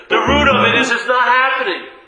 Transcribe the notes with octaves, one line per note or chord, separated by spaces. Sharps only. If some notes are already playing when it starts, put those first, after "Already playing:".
E4 F#4 G#4 C5
D#2 C#3 A3 F4 A4
A2 G3 G#3
A4 B4 C#5
B3 C4 D#4